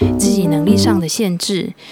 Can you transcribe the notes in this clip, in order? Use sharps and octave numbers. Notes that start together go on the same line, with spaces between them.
B1
G3
D4
G2
E4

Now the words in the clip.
自己能力上的限制，